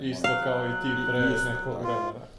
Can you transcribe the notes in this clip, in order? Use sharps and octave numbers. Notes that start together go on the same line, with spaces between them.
F#3 F5 F#6
F4